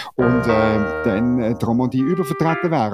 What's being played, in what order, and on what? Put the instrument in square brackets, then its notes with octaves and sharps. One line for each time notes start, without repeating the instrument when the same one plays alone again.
[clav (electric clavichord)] C2 F3 [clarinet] A#4
[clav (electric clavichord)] D#2 D#3 E5
[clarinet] G4
[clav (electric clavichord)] E4 F4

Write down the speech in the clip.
und äh, dann äh, die Romandie übervertreten wäre.